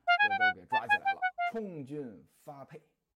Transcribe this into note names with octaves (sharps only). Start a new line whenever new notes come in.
F5
G#5
G5
F#5
A5
G#5
G5
F#5
F5